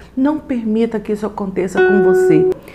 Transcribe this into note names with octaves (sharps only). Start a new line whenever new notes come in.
F#4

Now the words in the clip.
não permita que isso aconteça com você.